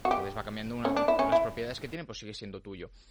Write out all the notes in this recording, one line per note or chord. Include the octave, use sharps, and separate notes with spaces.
F#4
G4
C#4
D4
E4
C#4
E4